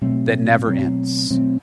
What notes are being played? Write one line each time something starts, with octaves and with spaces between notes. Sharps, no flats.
B2 F#3 A3 C4
B2 F#3 A3 C4
B2 F#3 A3 C4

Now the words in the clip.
that never ends.